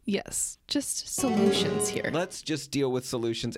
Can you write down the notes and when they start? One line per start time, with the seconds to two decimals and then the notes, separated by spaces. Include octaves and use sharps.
1.18 F#4
1.27 A3
1.37 G3
1.46 C#4
1.55 G#3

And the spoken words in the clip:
Yes. Just solutions here. Let's just deal with solutions.